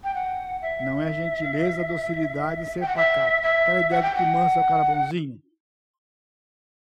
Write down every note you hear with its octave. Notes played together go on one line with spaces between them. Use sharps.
G5
F#5
E5
G5
F#5
E5
E5
F#5
G5
F#5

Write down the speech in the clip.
Não é gentileza, docilidade e ser pacato. Aquela ideia de que o manso é o cara bonzinho.